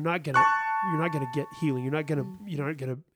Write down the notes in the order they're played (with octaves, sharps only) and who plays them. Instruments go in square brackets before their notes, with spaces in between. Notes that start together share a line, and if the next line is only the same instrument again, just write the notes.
[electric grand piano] A5 C#6 F#6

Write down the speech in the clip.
not gonna you're not gonna get healing you're not gonna Mm-hmm. you're not gonna